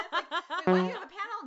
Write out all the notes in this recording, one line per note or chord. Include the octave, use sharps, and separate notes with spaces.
F#3